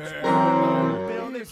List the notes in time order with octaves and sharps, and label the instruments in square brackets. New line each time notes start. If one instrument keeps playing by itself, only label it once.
[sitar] F#2 A#4 [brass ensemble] E3 C4